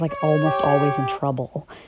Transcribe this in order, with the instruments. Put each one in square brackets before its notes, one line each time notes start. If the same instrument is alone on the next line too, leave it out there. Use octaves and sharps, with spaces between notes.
[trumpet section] C#5
[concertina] G4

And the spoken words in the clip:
like almost always in trouble.